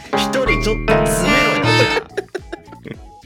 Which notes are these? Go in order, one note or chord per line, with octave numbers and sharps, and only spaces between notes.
C#3 G#3 G4 G#4
D#1 C#6 C7 D7
C#2 D#3 A3 D#4 D#7
D4 F6
A#2 D#4 A4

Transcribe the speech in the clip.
一人ちょっと詰めろよ、じゃあ。